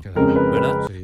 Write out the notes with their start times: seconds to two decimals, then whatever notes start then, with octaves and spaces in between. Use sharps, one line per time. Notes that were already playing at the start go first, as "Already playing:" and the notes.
0.15 F2 C#3 G#3 C#4 A#4
0.36 B4
0.56 B4